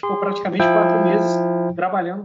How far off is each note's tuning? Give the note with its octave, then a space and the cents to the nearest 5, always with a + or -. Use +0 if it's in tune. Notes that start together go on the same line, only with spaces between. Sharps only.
G#4 -45 C6 -20
F3 +0 E4 +0 G5 +20